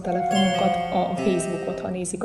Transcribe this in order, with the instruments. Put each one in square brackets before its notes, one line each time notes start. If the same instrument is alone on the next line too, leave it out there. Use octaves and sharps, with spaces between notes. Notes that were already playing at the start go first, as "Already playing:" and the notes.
[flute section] F#4 F5 F#5
[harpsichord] C#5 C6
F3
[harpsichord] C3 [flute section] G4 D#5